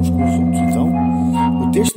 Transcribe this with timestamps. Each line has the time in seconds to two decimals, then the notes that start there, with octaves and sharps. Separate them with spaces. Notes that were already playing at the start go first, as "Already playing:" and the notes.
Already playing: F2 F3 B3
0.19 F5
0.57 F5
0.95 G#5
1.33 A#5